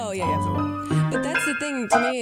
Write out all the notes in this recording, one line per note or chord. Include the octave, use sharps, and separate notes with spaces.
G1 B5
D4 D#6
D#3
C4 G6 A6
F6 G6 G#6 C7 D#7 E7
E5 F5 G5 D#6 E6 F#6